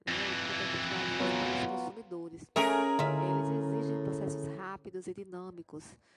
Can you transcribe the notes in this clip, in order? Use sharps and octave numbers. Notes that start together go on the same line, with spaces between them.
F2 E3
F#3 B3 F4
A3 C#4 G#4 A#4 C#5 E5
A2 D3 C#4 F4 E5